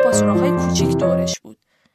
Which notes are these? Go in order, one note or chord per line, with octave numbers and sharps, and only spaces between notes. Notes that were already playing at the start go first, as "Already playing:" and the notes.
Already playing: C5 D5
G#2
F3
F2
C3 E3
F2 C#5 D#5